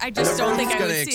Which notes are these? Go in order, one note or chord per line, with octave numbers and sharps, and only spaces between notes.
D4 F4 F#4 G#4 C5 C#5
E3
A#3 B3 G4
B3 F#4